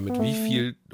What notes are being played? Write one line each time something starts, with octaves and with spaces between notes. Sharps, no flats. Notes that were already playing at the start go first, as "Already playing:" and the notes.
B3
A3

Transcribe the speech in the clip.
Mit wie viel,